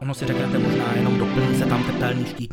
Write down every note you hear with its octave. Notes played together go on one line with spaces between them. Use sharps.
B2 G3 B3 E4
A2 E3 A3 D4 G4
D3 G3 D4
C3 G3 C4 G4
E3 B3 D4 F4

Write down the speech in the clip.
ono si řeknete, možná jenom doplní se tam tepelný štít,